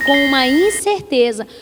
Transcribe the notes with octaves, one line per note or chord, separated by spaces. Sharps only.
A#6
G7
C7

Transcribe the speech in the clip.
com uma incerteza.